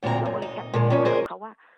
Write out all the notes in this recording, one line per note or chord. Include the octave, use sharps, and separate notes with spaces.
D2 A#2 G#3 C4 A#5
F#2
D#4
A#2 D3 G#3
A#2 F3 C#4 D#4
G#4 A#4 C5 D#5